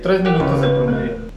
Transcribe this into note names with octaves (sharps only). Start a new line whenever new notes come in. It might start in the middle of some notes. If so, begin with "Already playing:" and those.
G4 A#4 F#5
C#2
B4
A3 A#4